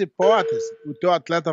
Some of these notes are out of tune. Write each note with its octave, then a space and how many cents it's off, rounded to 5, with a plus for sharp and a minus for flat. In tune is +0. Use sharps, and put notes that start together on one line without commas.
A4 +45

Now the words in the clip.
hipóteses, o teu atleta